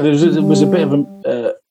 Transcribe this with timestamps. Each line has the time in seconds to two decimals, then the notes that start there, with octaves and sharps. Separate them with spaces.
0.22 G3
0.30 F#3
0.38 G3